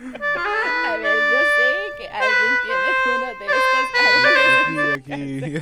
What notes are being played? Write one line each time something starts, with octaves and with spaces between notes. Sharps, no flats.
D5
F4
G#4
A4
B4
D5
C5
B4
C5
D5
C5
B4
D5
C5
D5